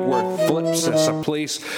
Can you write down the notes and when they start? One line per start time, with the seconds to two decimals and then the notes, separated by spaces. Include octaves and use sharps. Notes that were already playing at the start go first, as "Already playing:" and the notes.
Already playing: F#3
0.12 A5
0.38 E3 D#5
0.65 E5
0.81 E3
0.92 D#3 D#5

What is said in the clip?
word, thlipsis, a place